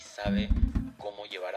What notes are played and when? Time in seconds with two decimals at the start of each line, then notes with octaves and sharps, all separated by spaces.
0.26 G3
0.38 A3
0.50 C4
0.56 B3
0.62 C4
0.75 C4